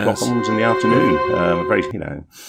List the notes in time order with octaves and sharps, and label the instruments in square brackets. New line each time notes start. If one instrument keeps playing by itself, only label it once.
[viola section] F#4 C5